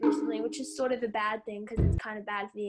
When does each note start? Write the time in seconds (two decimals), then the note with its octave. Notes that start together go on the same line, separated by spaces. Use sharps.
0.03 D4 D#4 G#4
1.77 A#1 F2 A2 C3